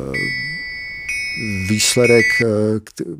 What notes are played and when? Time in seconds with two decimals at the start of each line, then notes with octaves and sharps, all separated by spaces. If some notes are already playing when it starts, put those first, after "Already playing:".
0.14 B6 C#7
1.09 C#7 D#7
2.04 C#7 D#7
2.19 B6 C#7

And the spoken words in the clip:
výsledek